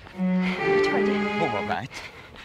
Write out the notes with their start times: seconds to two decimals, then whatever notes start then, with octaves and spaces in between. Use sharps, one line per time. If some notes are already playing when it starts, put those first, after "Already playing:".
0.15 F#3
0.59 D3 F3 G4 A4
0.97 G#3 G#4